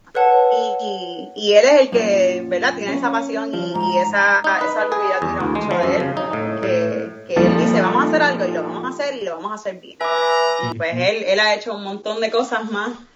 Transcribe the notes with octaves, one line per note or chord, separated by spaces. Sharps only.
A4 B4 C#5 F#5 A5
F#2 A#2 D5
C#4
F3
G#2 A#5
D#4
B4
G#4
E2
D2
G#3
F3
F#2
C#3
D#4
A2
A2
A#2 F3 G3 A3 D#4
B4 E5 G#5 A#5 D6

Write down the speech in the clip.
y, y, él es el que, ¿verdad? Tiene esa pasión y, y esa, es algo que yo admiro mucho de él, que, que él dice, vamos a hacer algo y lo vamos a hacer y lo vamos a hacer bien. Y pues él, él ha hecho un montón de cosas más